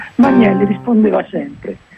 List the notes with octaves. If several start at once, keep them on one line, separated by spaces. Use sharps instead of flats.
C3 G3